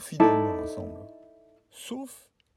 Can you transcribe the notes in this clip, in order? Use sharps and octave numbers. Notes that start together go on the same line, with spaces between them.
D#4 E4 A4 D5